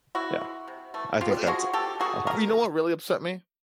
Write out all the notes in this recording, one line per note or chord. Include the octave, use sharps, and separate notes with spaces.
C#3 E4 F#4
E3 G#3
C3
E3 A3
C3 F4 G4
F3 G#3 F#4 G#4
B2 G4 A4
G3 A#3 F#4 G#4
D3 G#4 A#4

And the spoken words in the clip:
Yeah, I think But- that's. that's But you know what really upset me?